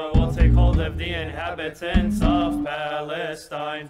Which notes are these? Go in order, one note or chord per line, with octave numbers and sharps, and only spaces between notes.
C#3 B3
A#1
E2
G#3
B3 D4